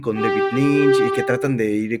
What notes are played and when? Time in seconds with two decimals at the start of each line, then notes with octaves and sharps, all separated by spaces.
0.18 G4
0.76 G4